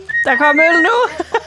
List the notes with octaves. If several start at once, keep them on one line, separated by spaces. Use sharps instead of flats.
A6
A#6
A#6
A#6
C7
A#6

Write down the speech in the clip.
Der kommer øl nu!